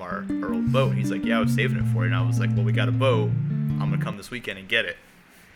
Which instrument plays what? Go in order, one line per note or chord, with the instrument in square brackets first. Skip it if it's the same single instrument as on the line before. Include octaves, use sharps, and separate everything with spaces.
[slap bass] G3
D4
A#3
C3
G3
D4
A#3
C3
A3
A#2
C4
A#2
A3
A#2
C4
A#2
F3
D3
A3
D3
F3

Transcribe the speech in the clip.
our, our old boat?" And He's like, "Yeah, I was saving it for you." And I was like, "Well, we got a boat. I'm gonna come this weekend and get it."